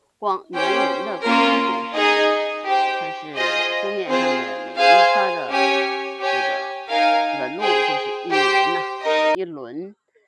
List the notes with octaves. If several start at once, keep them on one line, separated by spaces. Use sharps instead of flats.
C#4 G4 C5 G5
A#3 C#4 F4 A#4
D#4 G#4 D#5 G#5
G4 C5 G5
F4 G#4 C5 D#5
C4 F4 G#4 C5
G#4 C5 F5 G#5
C#4 G4 C#5 G#5
G4 C#5 G#5
D#4 A#4 F5 G#5
G#4 C5 G5
G4 C5 G5
D#4 A#4 D#5